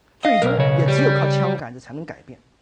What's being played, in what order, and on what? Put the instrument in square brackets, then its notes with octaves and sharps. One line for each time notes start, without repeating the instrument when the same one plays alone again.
[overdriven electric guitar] D#5 [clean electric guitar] F5
[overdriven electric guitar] B1 [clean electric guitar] A#4
[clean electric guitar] C#3 C#5
[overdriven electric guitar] G3